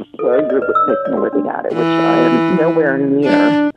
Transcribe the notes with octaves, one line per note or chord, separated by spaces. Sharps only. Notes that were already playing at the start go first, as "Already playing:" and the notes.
A4
D#5
D5
B4
E6
C#5
D5
F#4
D4
E3
D4